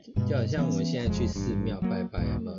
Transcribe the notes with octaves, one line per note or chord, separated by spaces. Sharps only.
G2 B2 G#3
E3 B3 C#4
E1 F2 E3 G#3
A1 G2
F#3 A#3
B1 E2 G#2 B2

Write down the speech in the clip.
就好像我们现在去寺庙拜拜，有没有？